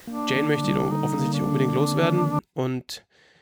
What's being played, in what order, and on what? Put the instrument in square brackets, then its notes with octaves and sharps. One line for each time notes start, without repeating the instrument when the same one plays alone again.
[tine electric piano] A#3 [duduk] D4
[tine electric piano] D3
[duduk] D4
[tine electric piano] G3
[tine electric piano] D3 [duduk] D#4
[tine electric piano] A#3
[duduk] D4
[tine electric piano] D3
C4
D#3